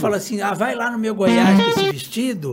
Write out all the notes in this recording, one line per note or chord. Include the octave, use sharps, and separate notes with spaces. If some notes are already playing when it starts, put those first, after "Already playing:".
A#3
G3
A#4
G4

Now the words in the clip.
fala assim, ah, vai lá no meu Goiás com esse vestido,